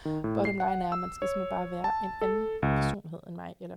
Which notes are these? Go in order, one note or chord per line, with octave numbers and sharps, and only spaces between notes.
D#3
A2
C7
F#5
E6
C#5
A5
A4
C#2